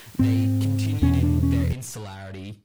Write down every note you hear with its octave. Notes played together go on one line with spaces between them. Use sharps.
G#2 C4
E2 B2 C#4
D4
C#4